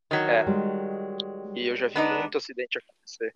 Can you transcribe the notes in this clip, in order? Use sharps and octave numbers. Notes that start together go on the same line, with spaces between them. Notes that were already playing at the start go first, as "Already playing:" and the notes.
D#3 F#3
G3 G#3
B3 D4 D#4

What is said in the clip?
É. E eu já vi muito acidente acontecer.